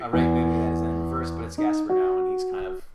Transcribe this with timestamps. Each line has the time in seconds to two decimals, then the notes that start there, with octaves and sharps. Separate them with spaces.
0.13 E2
1.58 D#4
1.90 F#4